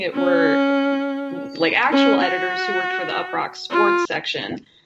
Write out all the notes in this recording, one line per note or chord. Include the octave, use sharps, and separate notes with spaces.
C#4
C#4
F#4
F4